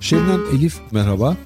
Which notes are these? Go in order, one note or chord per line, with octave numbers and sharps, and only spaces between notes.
G#3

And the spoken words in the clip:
Şebnem Elif merhaba.